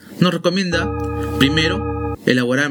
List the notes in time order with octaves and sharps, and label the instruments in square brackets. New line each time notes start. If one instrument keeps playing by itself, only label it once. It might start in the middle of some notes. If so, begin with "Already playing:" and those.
[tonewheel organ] D#2 A2 D4 A#4 G#5 D#6